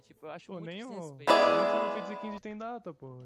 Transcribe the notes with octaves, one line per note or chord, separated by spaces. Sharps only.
G#3 B3 E4 G#4 D5